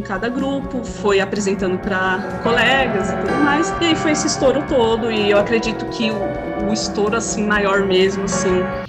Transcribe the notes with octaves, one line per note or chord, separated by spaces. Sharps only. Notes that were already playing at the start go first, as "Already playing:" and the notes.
Already playing: G2 C#5
F#3
G2
G2
F#3
F#3
G2
G2
C#2
F#3
B2
F#3
C#2 E5
F#3
C#2
F#3
C#2 G4
F#3
C#3
C#2
C#2
C#3
C#2
C#3
C#3 F#4
E4
E3 F#4
E3 A#4
C#3 B4
C#3
D2 D5
C#3 F#5
E3 D5
G2
G2
F#3
F#3
G2
F#3
F#3
G2
D2 C#5
D2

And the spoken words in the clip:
cada grupo, foi apresentando para colegas e tudo mais, e aí foi esse estouro todo e eu acredito que o, o estouro assim maior mesmo assim